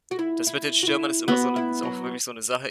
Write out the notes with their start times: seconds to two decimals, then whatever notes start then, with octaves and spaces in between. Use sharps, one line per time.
0.11 F#4
0.19 E4
0.47 E4
0.83 F#4
0.88 E4
1.28 B3 F#4
1.56 E4
1.83 F#3